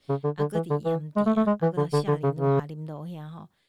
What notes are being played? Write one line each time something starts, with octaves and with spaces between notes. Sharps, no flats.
C#3
D3
D3
E3
D3
E3
G#3
A3
A3
G#3
E3
D3
D3
D3
C#3
C#3